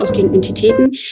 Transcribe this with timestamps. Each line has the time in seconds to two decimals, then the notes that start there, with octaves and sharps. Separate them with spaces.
0.04 C5
0.09 A1 G2 D#3 G#3 B3 B4
0.69 C5